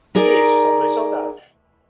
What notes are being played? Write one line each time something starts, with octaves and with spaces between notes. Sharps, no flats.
D#4 G#4 A#4 D5